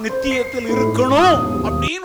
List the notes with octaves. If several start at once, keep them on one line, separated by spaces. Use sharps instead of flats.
C5
C7
A2
G#2
D#6
E1
D#1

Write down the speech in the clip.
நித்தியத்தில் இருக்கணும் அப்படின்னு